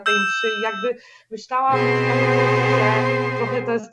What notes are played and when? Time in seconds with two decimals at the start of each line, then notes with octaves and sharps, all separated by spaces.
0.06 E6 G6 E7
1.71 B2 B3 C4 G#4 C5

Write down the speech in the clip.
tej mszy i jakby myślałam na początku, że trochę to jest